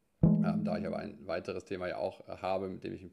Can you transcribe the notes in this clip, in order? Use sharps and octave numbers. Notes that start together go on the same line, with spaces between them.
E3 G#3 A3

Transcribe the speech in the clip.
Ähm, da ich aber ein weiteres Thema ja auch äh, habe, mit dem ich mich